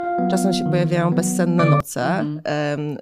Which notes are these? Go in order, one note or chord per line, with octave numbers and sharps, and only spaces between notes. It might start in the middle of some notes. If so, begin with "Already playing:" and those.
Already playing: F4 F5
F#3 B3
D#3
F#3 B3
D3 D5 D6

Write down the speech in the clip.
Czasem się pojawiają bezsenne noce, mhm.